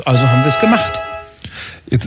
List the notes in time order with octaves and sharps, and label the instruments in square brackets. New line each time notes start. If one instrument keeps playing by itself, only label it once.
[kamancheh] G#4 E5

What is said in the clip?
also haben wir es gemacht. Jetzt